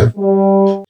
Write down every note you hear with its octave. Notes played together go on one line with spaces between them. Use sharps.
G3